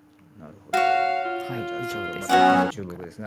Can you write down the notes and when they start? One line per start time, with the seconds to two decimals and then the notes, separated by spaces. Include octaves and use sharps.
0.74 F#4 C#5 F5
1.25 F4
2.29 F#3 B3 C#4 F#4 C#5 F#5